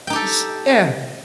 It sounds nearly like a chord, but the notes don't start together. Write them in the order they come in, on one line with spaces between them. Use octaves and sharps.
G5 D#4 G4 A4